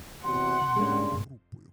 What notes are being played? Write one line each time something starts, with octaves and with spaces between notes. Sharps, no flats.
E2 C3 F#4 F#5 C6
C#3 G3 G#3 A#3 D4